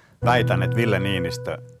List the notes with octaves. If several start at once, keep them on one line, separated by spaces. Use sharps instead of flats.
B2 E3 B4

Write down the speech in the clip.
väitän, että Ville Niinistö